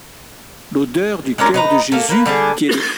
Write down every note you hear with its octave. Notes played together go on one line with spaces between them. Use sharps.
G#3 C#4 D4 A#4
D#4 B4 A#5
A3 A#3
A#3 B4
D3 G3 D4 G#4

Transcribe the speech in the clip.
L'odeur du cœur de Jésus qui est,